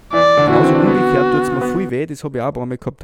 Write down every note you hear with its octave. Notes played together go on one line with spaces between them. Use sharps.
E3 D5
D3
E3 F#4
C4
D4
B3 F#4
B3